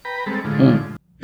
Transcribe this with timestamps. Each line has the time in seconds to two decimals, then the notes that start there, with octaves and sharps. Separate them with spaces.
0.05 B4 G5 A#5 B5
0.26 G3 G#3 C4 A4
0.44 A2 D3 F3 G#3